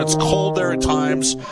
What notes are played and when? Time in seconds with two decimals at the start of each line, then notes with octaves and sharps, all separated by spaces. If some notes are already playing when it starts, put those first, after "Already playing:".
Already playing: D#3
0.59 C3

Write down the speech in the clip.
It's cold there at times.